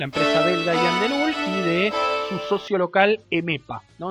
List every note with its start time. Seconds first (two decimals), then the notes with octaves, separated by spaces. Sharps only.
0.14 A3 D4 A4 E5
0.72 B3 E4 A4 F#5
1.32 D4 A4 E5
1.91 C4 E4 A4 D5